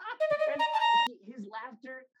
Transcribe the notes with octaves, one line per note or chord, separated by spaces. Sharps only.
D#5
D5
D#5
A#5
A5
A#5